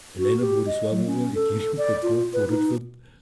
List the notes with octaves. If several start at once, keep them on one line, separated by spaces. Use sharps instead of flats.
F#4
G4
D#5
F#3
C#4
A4
D5
F4
B4
D#4